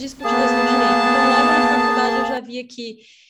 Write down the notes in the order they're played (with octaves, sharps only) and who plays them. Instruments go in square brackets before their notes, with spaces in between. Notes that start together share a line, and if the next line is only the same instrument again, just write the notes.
[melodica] A#3 G#4 [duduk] B3 [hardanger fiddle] A5